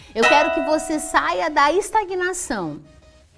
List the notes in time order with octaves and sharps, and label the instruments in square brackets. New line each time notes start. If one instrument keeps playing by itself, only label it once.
[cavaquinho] D#5 E5 F#5 B5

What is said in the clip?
Eu quero que você saia da estagnação.